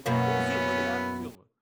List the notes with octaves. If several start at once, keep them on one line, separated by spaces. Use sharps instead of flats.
F#2 B2 A#3 B3 C#4 E4